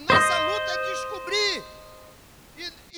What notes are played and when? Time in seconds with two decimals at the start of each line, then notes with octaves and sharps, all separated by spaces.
0.10 C5 D#5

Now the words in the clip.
nossa luta é descobrir e,